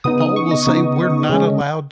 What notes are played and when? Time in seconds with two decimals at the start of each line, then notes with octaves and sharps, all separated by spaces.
0.04 C#3 B3 D#4 D#6
0.20 D#6
0.36 C#6
0.51 D#5
0.67 C#3 B3 D#4
1.29 C#3 G#3 C#4